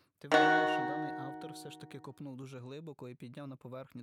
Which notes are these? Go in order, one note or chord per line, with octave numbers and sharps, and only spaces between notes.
D#3 F#4